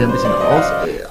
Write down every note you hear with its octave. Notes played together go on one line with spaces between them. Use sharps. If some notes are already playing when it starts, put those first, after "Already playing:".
Already playing: C#3 F#3 B3 D4 B4 D5
C5
D5
D#5
F#5
F5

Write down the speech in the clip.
ja ein bisschen Aus, äh,